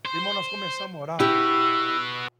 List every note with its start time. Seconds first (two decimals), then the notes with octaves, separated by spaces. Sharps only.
0.05 C5
1.20 E4 F#4 G4 B4 E6